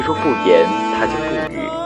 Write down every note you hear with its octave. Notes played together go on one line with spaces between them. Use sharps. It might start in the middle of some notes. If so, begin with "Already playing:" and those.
A3
D#3